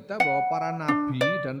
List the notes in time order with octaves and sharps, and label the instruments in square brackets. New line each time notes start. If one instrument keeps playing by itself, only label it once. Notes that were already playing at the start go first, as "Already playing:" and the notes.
[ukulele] F#5
D4
D5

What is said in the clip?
kita bahwa para nabi dan